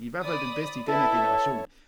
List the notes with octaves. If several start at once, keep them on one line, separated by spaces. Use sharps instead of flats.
D5 B5 D#6
E4 A4 B4 E5
C#5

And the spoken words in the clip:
I hvert fald den bedste i den her generation.